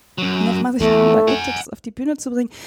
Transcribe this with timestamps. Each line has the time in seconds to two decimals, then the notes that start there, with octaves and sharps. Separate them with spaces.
0.18 F#2 F#3
0.81 E2 A3
1.27 F#5 G#5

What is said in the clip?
wer auch immer sich das überlegt hat, das auf die Bühne zu bringen,